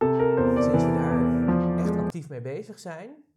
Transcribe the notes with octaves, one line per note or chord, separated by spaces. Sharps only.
C3 A4
A#4
E2 C5
D5
E3
E2
F3
G#3